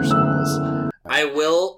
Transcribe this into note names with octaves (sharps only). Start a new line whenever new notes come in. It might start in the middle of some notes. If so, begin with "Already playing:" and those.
Already playing: F#1 E2 D3 A3 F#6
E6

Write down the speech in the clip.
Scrolls. I will.